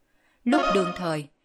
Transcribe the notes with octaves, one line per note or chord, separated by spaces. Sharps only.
F4
C#4
D#5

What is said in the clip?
Lúc đương thời,